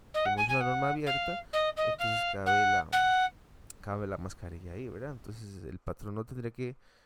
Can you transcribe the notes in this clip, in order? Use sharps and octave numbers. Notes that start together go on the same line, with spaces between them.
D#5
F#5
G#5
G#5
F#5
F5
D#5
D#5
F5
F#5
F#5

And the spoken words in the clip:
como es una norma abierta, entonces cabe la cabe la mascarilla ahí, ¿verdad? Entonces el patrono tendría que